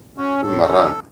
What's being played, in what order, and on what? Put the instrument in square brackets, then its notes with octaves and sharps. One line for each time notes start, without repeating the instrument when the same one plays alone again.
[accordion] C#4 [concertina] F#4
[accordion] A2 [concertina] A4
[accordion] C#4 [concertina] A4